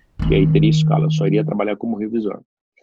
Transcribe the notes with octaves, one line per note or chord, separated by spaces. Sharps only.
D#3 C4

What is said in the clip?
que aí teria escala, eu só iria trabalhar como revisor.